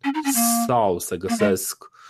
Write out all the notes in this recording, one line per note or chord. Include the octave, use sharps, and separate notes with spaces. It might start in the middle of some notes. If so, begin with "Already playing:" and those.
C#4
D#4
C#4
A#3
A#3
G#3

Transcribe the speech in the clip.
sau se găsesc